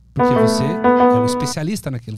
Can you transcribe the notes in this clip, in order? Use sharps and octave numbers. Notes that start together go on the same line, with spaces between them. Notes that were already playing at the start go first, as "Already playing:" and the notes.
B3
A3
B3
B3